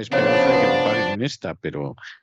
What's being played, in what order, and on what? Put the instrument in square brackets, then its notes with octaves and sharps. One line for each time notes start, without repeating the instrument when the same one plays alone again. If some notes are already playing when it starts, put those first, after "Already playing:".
[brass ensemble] C#3 B3 [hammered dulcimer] F3 F5 [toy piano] C#4 F4 C#5 [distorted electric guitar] D4